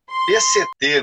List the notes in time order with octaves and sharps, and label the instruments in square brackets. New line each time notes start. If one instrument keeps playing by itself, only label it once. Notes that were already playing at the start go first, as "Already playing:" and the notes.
[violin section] C6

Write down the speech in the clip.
PCT,